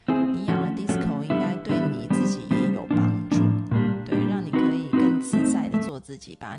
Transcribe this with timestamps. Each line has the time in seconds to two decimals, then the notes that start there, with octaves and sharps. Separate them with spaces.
0.08 C4 E4 G#4
0.48 F3 A3 C#4 F#4
0.89 F3 A3 C#4 F#4
1.30 D3 G3 B3 E4
1.69 D3 G3 B3 E4
2.10 G3 B3 D4 G4 C5
2.51 G3 B3 D4 G4 C5
2.91 A2 F3 A#3 D4
3.32 A2 F3 A#3 D4
3.71 A#2 G3 A#3 D4 G4
4.12 A#2 G3 A#3 D4 G4
4.53 C4 D#4 F#4 B4
4.93 C4 D#4 F#4 B4
5.33 A3 C4 D#4
5.74 A3